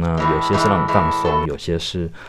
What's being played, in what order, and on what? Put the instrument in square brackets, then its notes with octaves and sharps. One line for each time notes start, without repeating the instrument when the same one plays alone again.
[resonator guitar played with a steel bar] A2 E3 G#3
A2 E3 G#3
A2 E3 G#3
E3 B3 F#4 A4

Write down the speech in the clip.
那有些是让你放松，有些是